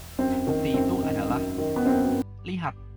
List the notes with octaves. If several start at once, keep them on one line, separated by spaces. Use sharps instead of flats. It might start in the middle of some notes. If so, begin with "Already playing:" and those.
F#2 C4
D#3
F#2 C4
D#3
F#2
D#3
B3
F#2 C4